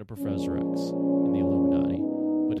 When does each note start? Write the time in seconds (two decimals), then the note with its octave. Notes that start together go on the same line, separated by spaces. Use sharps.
0.18 A#2 F3 G#3 C#4
1.97 A#2 G#3 B3 D#4